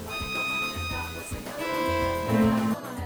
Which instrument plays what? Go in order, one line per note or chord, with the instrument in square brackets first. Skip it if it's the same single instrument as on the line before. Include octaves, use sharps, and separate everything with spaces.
[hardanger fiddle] D#6
E4 C5
[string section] A#2 A3 C4